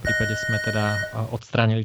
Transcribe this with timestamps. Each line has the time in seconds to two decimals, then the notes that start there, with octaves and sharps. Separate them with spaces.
0.05 D#5 F#6 A#6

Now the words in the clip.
prípade sme teda odstránili